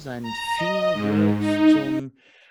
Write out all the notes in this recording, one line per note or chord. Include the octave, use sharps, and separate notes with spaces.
A#5
D#5
G#2
D#4